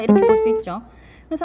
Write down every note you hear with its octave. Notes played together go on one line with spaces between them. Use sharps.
G#3
G4
A#4
A4